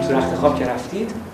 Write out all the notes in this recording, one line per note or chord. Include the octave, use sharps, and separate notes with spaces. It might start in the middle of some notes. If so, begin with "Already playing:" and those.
Already playing: F3 E5
F2
F2